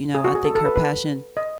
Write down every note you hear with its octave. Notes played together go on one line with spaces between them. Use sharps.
G#4
F#4
G#4
A4
A4
B4
B4
D#5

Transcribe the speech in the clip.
You know, I think her passion